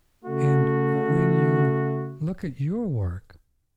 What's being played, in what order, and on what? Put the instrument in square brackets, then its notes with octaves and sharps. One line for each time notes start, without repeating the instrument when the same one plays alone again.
[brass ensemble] C#3 A3 F#4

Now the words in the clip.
And when you look at your work